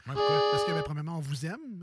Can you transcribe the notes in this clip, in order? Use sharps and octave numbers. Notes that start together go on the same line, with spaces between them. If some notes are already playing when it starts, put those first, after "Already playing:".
G#4 D5